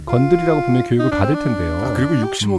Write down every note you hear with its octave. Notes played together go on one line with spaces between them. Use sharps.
F4
D#4
D4
C4
D4
G4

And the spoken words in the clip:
음. 건드리라고 분명히 교육을 받을 텐데요. 아, 그리고 60억